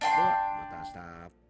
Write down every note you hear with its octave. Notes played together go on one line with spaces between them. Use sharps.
D4 G5 C6